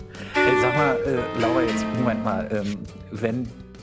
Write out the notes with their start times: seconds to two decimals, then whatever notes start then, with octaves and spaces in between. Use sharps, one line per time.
0.35 D4 F#4
0.77 A#4
1.16 C4 D#4 A4
1.40 E4
1.68 A3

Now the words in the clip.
Ey, sag mal, äh, Laura, jetzt, Moment mal, ähm, wenn,